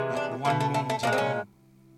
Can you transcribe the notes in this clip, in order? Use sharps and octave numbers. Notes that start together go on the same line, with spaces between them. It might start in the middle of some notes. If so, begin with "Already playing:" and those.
Already playing: C3 E3 G#3
D4
F#3 A3 A#3
B2
A3
A3
A3
A#2 F3 G#3 A#3
C4
C#4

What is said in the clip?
At the one moment you go,